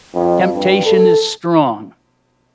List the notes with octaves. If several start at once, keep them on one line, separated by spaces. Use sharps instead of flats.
F2
G2
A4